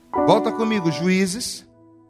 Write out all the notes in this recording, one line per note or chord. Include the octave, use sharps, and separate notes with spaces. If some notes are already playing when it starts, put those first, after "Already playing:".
D4 F#4 B5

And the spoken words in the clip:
Volta comigo, Juízes,